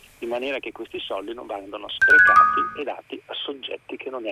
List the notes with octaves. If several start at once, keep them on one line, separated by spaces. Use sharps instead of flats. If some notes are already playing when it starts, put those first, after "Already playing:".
G6
F#6
G#6
D6
D#6